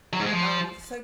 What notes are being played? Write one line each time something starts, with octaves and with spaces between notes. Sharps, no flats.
F#3
G#2
G#3
F3